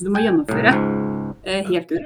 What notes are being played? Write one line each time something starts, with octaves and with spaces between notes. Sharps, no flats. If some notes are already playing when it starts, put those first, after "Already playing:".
G5 G#5
C2 A2
C#2 G#2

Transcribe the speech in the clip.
Så du må gjennomføre eh, helt ut.